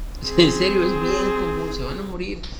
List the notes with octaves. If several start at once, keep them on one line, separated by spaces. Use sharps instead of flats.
C4 G#4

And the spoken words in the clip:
En serio, es bien común, se van a morir.